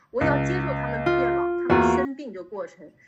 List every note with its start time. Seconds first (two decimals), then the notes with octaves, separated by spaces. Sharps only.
0.21 C#2
1.06 F4
1.70 E2 A#3 F4 F#4